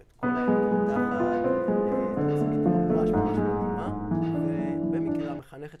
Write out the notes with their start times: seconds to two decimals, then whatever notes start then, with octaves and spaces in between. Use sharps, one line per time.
0.23 B3
0.48 G#3
0.72 G#3
0.96 B3
1.20 F4
1.44 C4
1.68 G#3
1.92 C4
2.17 D3
2.41 A3
2.66 F3
2.90 A3
3.13 G#2
3.37 G#3
3.61 G#3
3.86 G#2
4.11 E3
4.34 D4
4.59 E3
4.83 E3
5.07 D4